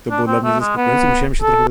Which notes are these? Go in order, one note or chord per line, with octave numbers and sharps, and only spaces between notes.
D4
C4
A3
G#3
B3
A4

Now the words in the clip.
to było dla mnie zaskakujące. Musiałem się trochę do